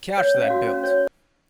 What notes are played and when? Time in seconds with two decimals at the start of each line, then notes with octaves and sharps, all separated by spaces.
0.17 C#5
0.34 C#4
0.42 F5
0.50 F#4
0.67 C#4
0.83 C#5